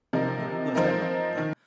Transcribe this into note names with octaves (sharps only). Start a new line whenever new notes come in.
C3 F3 D#4 A#4
F3 C4 D#4 A#4
D#3